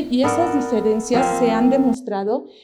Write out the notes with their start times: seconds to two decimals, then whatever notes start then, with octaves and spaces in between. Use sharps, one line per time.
0.24 B3 A4 A#4 D5
1.14 F3 A#3 C4 F5